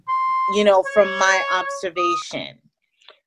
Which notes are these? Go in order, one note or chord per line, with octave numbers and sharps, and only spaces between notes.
C6
C#5
D#6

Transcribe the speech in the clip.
you know from my observation.